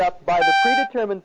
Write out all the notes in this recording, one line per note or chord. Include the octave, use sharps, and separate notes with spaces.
G5